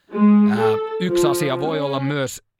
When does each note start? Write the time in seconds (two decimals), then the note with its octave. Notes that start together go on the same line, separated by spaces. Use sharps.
0.12 G#3
0.57 A4
1.07 F3
1.66 C#4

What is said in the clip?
Ää, yksi asia voi olla myös